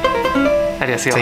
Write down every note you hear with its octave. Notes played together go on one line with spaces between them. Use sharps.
C5
A#4
C5
C#4
D5